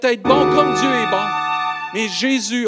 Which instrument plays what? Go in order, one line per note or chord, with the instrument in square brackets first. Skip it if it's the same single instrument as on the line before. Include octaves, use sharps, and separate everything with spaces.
[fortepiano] D#2 C#3 F#4 [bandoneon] F#5 D6 D#6 [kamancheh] A5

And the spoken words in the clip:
être bon comme Dieu est bon. Mais Jésus